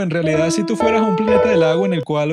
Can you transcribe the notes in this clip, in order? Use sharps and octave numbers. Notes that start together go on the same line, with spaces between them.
D#4
E4
A4
B4
A4
B4